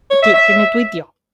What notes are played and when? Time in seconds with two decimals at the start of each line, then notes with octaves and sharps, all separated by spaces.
0.10 C#5
0.22 E5
0.34 E5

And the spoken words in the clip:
que, que me tuiteó,